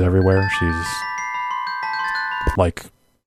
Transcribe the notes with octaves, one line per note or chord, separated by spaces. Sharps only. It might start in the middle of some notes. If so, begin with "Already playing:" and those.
G6
A6
A5
A6
D6
G6
B5 B6
B5 B6
B5 C7
B5
C6
G6
A5 B6
G6
C6
A6
F#6
B5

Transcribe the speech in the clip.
everywhere. She's like